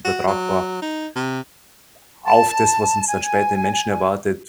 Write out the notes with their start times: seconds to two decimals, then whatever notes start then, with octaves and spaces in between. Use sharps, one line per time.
0.04 F#4
0.27 F#3
0.82 D#4
1.15 C3
2.24 A5
3.08 G#5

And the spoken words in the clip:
übertragbar auf das, was uns dann später im Menschen erwartet.